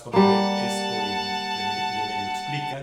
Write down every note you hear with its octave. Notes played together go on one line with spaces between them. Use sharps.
G3 A#3 F#5 A5